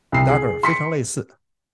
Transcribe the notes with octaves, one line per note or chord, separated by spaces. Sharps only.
C2 C7
G#4
C6 B6 C#7